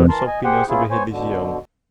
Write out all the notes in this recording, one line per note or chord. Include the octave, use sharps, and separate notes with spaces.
E3 A#4 A5 C6
D#5 G#5
G4 G#4 C5 F#5 G5
B3 C#4 E4 F4 G#4
B3 C5 C#5 G#5
B2 D3